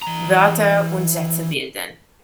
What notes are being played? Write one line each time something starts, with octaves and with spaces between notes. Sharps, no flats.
E3 A#5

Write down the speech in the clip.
Wörter und Sätze bilden.